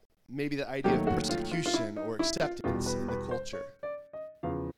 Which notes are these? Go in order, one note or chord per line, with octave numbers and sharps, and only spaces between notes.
D#2 D#3 F#3 A3 G4
F#4
F4
F4
F4
E4
D#4
E4
F4
E2 B2 G3 F4
B4
B4
C5
C#5
D5
D#5
E2 C#3 F3 F5